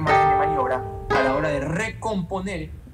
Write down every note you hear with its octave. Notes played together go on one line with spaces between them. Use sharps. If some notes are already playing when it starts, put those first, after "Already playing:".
G4 A4 A#4 D#5
G#4 B4 C5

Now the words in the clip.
margen de maniobra a la hora de recomponer,